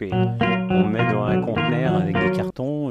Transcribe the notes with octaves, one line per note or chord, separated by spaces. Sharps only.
A#2 F#3
F#3 A#3 F4 A#4
F3 F#3
B2 A#3 F4 A#4
D3 F#3
D#3 A#3 F4 A#4
F3 F#3
F#3 A#3 F4 A#4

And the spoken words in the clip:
et on me met dans un conteneur avec des cartons